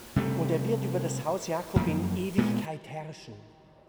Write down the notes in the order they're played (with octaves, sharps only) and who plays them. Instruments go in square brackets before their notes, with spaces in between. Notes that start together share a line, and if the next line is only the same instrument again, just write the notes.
[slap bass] C3 G3 A3
F#2 F3 A#3
A#2 G#3 B3